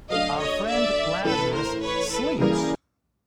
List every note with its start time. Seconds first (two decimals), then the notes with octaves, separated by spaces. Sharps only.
0.10 F#3 A3 D4 D#5 F5
0.38 C#5 D#5
0.67 D5 E5
1.25 A2 E3 A3 C#4 A4 B4
1.53 A#4 C5
1.82 B4 C#5
2.11 A4 B4
2.39 C#3 E3 G3 A#3 G#4 A#4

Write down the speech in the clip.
Our friend Lazarus sleeps.